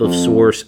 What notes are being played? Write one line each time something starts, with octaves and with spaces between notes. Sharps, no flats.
F2